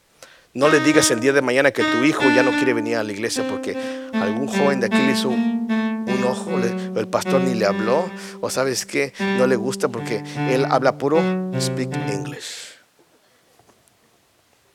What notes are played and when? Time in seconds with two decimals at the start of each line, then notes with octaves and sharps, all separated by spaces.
0.63 D#4
1.80 D#4
2.19 D4
3.36 C4
3.74 C4
4.13 A3
4.53 G3
4.91 A3
5.30 A#3
5.69 A3
6.08 G3
6.48 F#3
7.26 F#3
7.64 G3
9.20 G3
9.98 D3
10.36 D3
11.14 F#3
11.53 C3
11.92 D3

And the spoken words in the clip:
No le digas el día de mañana que tu hijo ya no quiere venir a la iglesia porque algún joven de aquí le hizo un ojo, el pastor ni le habló, o sabes que no le gusta porque él habla puro speak English.